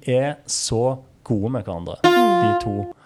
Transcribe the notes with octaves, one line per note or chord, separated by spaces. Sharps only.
F4